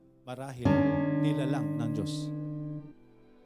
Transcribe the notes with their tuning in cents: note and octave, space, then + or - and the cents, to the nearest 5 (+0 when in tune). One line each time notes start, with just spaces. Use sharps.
D3 +45 C#4 +20